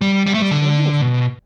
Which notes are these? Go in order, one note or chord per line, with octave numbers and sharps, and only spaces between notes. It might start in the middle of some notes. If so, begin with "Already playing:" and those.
G3
G3
A3
G3
D3
B2